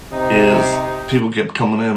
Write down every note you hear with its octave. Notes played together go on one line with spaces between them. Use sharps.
C3 D#4